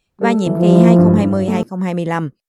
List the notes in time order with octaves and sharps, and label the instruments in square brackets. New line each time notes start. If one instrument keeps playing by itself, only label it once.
[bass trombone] G3 [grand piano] A4
[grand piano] E3
[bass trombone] F3
[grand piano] E4
G2
G2
A3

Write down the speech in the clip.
và nhiệm kỳ 2020-2025.